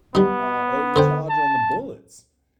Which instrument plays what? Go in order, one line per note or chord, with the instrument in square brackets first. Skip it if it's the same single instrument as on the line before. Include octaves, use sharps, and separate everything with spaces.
[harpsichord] G3 D#4 [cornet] B3
[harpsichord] D3 C5 G5
[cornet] A5